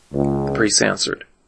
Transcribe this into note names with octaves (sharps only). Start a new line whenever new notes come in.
C#2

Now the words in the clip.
The priests answered,